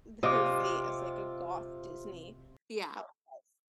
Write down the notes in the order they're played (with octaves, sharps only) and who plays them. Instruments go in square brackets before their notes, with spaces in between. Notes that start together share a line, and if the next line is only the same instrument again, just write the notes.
[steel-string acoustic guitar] C3 F4 [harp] D#5 D6